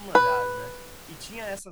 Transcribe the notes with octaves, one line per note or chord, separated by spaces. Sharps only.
B4